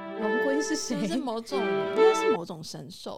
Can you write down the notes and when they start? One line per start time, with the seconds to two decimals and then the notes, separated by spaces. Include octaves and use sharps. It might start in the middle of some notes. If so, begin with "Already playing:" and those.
Already playing: G3 E4
0.19 A4
1.52 G3 E4 G4
1.97 A4